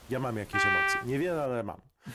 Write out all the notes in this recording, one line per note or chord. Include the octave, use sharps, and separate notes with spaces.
G4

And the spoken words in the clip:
Ja mam jakieś emocje. Niewiele, ale mam.